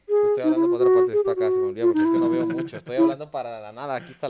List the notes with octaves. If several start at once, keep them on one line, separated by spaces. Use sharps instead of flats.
G#4
D#4
E4
F4
F#4
G#4
G4
F#4
F4
D#4
E4
E4